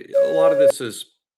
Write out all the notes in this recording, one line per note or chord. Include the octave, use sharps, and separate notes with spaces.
C#5